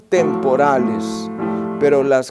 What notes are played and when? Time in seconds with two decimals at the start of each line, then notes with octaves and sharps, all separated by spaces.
0.16 A2 F3 F#3 A3 F#4
0.77 A2 F3 A3
1.38 A2 F3 G3 A3 G4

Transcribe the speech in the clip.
temporales, pero las